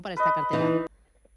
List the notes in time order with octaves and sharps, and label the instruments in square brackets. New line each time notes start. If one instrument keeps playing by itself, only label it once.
[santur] B4 D#5
[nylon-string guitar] E3 D#4